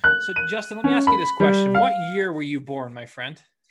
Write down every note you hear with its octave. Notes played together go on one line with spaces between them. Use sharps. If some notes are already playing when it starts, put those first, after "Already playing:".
F#6
D#7
C#4
B5
G3
F5